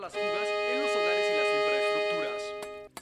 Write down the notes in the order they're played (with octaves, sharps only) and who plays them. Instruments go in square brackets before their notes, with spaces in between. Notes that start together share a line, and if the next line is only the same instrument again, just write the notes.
[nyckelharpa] G#4 D#5